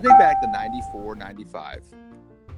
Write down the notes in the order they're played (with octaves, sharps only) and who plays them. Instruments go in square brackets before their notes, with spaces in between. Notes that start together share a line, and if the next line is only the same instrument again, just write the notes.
[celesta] G5 E6